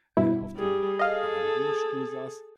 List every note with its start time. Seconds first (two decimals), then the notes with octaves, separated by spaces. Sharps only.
0.17 G2 B2 E4
0.56 G3 G#4
0.99 G#4 A4 D#5 F5